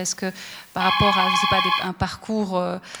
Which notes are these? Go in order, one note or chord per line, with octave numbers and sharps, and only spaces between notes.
G#5 C6 C#6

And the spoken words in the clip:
Est-ce que par rapport à, je sais pas, un parcours euh,